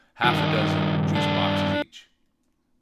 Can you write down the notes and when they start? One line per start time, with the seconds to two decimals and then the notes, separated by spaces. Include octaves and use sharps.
0.24 G2 D#3 F4
0.31 D#4
0.38 D4
0.46 D#4
1.15 D4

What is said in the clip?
half a dozen juice boxes each.